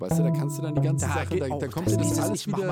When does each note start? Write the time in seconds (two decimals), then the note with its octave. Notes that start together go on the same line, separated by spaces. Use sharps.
0.11 E3 E4
0.33 D3
0.55 C#3
0.77 C#3
0.99 F#2
1.87 A2 E4
1.99 D4
2.12 E4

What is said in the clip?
Weißt du, da kannst du dann die ganzen Sachen, geht da, da kommt dir das ist es. alles Ich mache wieder.